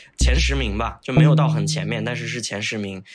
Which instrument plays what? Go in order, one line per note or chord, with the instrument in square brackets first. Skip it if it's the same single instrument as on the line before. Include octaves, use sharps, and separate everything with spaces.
[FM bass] B1
D#3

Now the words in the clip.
前十名吧，就没有到很前面，但是是前十名。